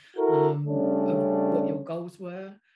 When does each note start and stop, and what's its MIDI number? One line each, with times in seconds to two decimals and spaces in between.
0.17 0.50 64
0.17 0.50 66
0.17 0.50 69
0.17 0.50 70
0.67 1.84 49
0.67 1.84 55
0.67 1.84 57
0.67 1.84 61
0.67 1.84 62